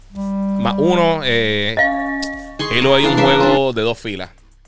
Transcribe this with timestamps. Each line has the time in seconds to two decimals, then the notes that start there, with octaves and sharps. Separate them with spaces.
0.12 G3
1.77 C#4 D#5 F5
2.59 G#4 C6 C#6
2.82 A#4
3.03 E3 D4 F5
3.17 A#4 B4 E5 F5
3.40 D4 F4